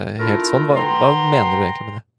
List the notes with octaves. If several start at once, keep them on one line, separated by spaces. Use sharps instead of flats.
A3 D4 E4 F4 A4 A#4
B4 F#5 G5 A#5 C6